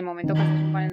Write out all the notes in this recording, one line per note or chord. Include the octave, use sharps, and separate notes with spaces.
D#3